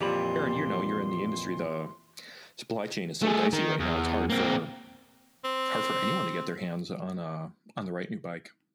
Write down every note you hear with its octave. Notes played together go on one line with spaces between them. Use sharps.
F2 A#2 E3 G3 G4 B5 C6
A3 G#4
D#3
E2
A#3 C4
C4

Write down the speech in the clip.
aaron you know you're in the industry the supply chain is so dicey right now it's hard for hard for anyone to get their hands on uh on the right new bike